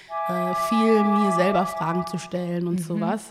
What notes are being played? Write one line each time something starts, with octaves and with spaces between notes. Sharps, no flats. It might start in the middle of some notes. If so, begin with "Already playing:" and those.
E5 G#5 D6